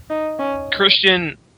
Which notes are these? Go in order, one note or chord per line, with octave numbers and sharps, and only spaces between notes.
D#4
C#4